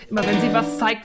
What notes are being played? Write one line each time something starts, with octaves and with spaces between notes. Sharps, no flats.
B3
E3
D#4
D4